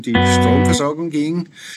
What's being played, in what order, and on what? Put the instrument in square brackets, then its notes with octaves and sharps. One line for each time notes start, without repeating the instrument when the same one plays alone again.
[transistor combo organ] F#2 [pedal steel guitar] B3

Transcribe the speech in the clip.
die Stromversorgung ging.